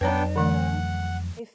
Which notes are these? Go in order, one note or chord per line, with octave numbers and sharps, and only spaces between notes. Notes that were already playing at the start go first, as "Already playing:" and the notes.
F2 F#3 B3 D4 B4 C#5 G5 A#5
D3 E3 A3 F#5